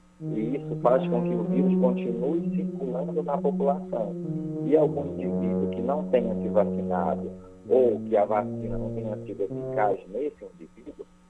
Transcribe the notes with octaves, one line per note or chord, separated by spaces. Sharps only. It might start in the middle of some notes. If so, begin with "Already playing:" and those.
D#3
F3
F#3
F3
F#3
F3
F#3
F3
D#3
D#3
F2
F#2
F#2
F#2
A2
A#2
C3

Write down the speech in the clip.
e isso faz com que o vírus continue circulando na população. E algum indivíduo que não tenha se vacinado ou que a vacina não tenha sido eficaz nesse indivíduo,